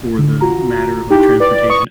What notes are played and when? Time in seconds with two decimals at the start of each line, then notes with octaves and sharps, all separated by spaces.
0.18 D3
0.41 F4 F#4 A#5
1.10 D#4 E4 G4
1.40 B4 D5
1.70 C#6 D#6